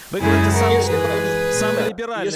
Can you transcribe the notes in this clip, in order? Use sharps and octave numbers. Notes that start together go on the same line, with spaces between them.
F#2 C#3 G#3 E4 G#4
F#4 A#4
G#2 E3 G#3 G#4 B4
A#2 G#3